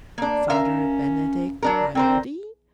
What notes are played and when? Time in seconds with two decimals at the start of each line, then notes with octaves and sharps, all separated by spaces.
0.18 A#3 D4
0.50 C#4 A#4 E5 F5
1.63 F#3 D4 A#4
1.95 D3 C4 A#4 C5